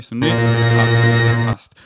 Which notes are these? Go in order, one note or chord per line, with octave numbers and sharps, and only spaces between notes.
A#2 A#6